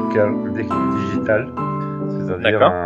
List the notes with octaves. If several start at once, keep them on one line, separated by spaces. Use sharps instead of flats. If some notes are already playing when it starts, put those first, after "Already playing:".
Already playing: B2 A3 E4 B5 D6
B2 A3 D4
F2 C3 G3 C4 E4 C6 E6
E2 B2 B3
D3 G3 D4 C6 E6
D3 G3 D4